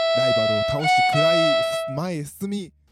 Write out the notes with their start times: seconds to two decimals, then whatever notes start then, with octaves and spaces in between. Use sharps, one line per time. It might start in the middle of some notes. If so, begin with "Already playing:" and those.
Already playing: E5
0.80 F#5
1.14 E5